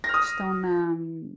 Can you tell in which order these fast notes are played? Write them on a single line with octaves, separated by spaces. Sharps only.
A#6 F6 D#6